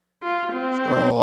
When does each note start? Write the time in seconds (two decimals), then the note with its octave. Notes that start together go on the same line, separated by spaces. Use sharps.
0.23 F4
0.52 C4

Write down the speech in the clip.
Scroll